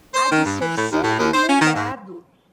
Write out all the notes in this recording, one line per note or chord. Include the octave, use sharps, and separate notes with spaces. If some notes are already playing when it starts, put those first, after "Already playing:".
C5
D#3
G2
E3
A2
D#2
A2
D#2
C5
C#4
D#3
G#2